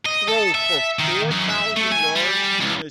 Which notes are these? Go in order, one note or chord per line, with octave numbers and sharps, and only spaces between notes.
D#5
A4
E5
D#3
F#2
E5
A3
G#5
G3
C#2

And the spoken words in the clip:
throw for 4,000 yards in a